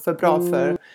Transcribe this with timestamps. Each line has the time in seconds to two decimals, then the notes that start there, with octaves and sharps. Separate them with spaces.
0.22 F3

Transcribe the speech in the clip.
för bra för,